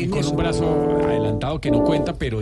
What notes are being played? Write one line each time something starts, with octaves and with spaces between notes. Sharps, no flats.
E2 D3
F#1 F2 D4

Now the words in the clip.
con eso- un brazo adelantado que no cuenta, pero